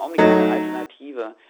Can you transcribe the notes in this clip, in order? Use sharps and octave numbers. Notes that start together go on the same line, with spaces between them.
F#3 A3 D#4